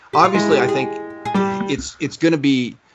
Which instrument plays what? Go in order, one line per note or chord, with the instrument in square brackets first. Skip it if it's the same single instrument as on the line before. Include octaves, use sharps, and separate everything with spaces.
[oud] G4
F4
[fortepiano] G#3 [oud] E4
[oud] G4
G#4
G#4
[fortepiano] G3 [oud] G4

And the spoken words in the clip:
Obviously, I think it's it's going to be